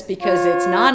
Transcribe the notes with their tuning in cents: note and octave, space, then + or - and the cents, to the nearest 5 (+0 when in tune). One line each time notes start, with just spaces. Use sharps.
F4 +15 C#5 -20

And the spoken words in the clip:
because it's non